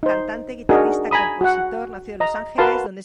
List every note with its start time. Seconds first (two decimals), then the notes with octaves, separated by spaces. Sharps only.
0.03 D#4 C5
0.69 D4 D#4 F#4 G#4 A#4
1.11 G#5 A#5 B5 D#6
1.41 F#4 F#5
2.20 D#5 A#5
2.58 F#4 A#4 B4 F5 A5 C6